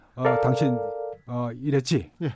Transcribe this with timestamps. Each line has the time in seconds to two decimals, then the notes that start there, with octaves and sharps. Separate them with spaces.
0.25 A4 A#4 D5 F5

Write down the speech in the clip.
어 당신 어 이랬지 예.